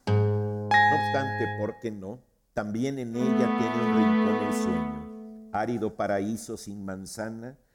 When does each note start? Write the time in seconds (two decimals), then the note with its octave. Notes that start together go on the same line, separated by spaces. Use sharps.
0.07 G#2
0.71 G#5 A#6
3.15 A3 B3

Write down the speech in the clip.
No obstante, ¿por qué no? También en ella tiene un rincón el sueño, árido paraíso sin manzana,